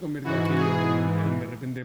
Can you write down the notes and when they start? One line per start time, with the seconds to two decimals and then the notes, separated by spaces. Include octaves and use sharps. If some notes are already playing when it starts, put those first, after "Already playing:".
0.24 G#2 E3 F#4
0.57 G#4